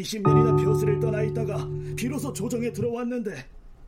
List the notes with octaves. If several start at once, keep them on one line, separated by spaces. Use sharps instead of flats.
D#2 G#2 D3 F#4 A5 D#6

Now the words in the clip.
20년이나 벼슬을 떠나 있다가 비로소 조정에 들어왔는데